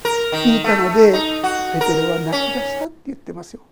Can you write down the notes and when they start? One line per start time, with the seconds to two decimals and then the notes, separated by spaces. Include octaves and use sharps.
0.05 A#4
0.32 D#3
0.64 A3
1.13 D#4
1.44 F#4
1.81 A#4
2.32 C#4